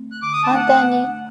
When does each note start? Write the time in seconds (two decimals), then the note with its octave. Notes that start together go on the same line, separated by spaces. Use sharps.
0.12 F#6
0.22 D6
0.33 D#6
0.44 A5
0.54 F#5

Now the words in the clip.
反対に